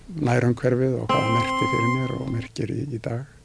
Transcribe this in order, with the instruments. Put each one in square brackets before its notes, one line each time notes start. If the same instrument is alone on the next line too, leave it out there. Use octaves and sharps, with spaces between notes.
[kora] C4 [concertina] C6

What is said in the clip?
nærumhverfið og hvaða merkti fyrir mér og merkir í, í dag.